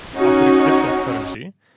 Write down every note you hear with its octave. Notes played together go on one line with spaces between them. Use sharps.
C#4 D#4 F#4